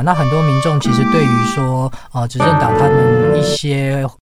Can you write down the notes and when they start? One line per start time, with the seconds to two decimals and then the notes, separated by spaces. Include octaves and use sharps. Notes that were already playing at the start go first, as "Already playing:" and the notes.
0.14 D5 C#6
0.84 G#3 A#3 E4 G4 D6
2.40 G1 F#2 D4 D#4 G5
2.69 A#3 A4 B4
3.21 A1 D3 F3